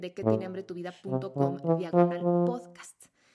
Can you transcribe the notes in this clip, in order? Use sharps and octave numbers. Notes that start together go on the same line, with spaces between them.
A2
C3
C#3
E3
F3
F3